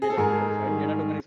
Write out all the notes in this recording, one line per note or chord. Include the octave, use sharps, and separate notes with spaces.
G#4
A4
G#2 G#4 A#4
D#3 G3